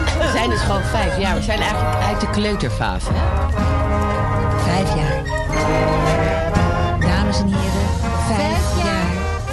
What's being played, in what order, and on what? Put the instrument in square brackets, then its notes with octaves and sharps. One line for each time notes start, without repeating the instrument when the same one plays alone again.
[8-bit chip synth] G#1
C6
B2
C#5
G#3
G#5
F#5
[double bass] C#4
C#3
[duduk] D#3
[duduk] D#3 [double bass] C4 E4
[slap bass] F2 A#2 E3 F3